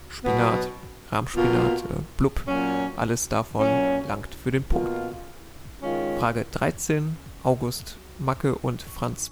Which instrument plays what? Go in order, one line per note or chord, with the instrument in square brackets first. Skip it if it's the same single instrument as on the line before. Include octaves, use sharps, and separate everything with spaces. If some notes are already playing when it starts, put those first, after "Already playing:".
[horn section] B2 F#3 B3
B2 A#3 F4
A#2 F#3 C#4
A#2 F#3 C#4
B2 A#3 F4
D#3 G#3 C#4 F4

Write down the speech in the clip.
Spinat, Rahmspinat, äh, Blub. Alles davon langt für den Punkt. Frage 13. August Macke und Franz